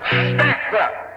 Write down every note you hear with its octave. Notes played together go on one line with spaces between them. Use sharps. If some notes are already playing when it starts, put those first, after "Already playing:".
B2 F#3 C#4 F#4 B4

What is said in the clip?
stacked up